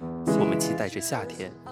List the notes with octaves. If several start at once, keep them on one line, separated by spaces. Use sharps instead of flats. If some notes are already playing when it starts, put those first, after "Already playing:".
Already playing: E2
C#3 E3 G#3